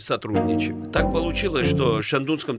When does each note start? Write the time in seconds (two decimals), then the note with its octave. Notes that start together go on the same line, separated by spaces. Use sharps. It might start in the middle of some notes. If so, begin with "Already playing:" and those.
0.33 G2 D#3 F#3 A#3 D#4
0.97 G#1 G2 E3 G3 C4
1.60 F#2 D3 F3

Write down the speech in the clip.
сотрудничаем. Так получилось, что в Шандунском